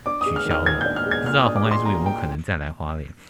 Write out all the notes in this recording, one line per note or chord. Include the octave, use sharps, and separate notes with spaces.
D4 D6
D#6
G#3
F6
D#3
F6
D#2 G#6
D4 G6
F6
G#3
G#6
A#2 F6
D#6
D4
D6
G#3
C6
A#2 A#5
A#2 G5